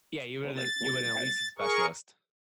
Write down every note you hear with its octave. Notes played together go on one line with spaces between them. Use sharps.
A6
G#4 A#4 C#6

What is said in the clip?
yeah. You would have like, you would have it a leasing specialist.